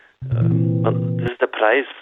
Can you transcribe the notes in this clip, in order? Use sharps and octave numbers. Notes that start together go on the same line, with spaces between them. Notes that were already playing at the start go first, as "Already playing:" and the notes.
C3
A#2
E3
C4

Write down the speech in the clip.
äh, man, das ist der Preis.